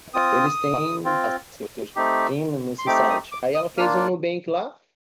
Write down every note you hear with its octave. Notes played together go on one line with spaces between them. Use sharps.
C4 F4 D#6
C4 F4
A3 C4 D#4 G4
C6
A3 C4 D#4 G4 D6
D#6
D6
D#6
A#3 D4 F4 F6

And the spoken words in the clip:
eles têm, tem nesse site. Aí ela fez um Nubank lá,